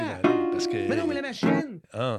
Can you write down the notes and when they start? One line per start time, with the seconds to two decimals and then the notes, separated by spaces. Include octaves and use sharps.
0.24 D4 D#4 F4 F#4 D#5 F5
1.43 F2 A2 D#3 C#4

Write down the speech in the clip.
dans Parce que. Mais non, mais la machine, Ah.